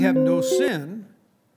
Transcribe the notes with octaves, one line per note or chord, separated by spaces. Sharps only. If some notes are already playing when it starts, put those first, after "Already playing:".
Already playing: C4
C5
F#4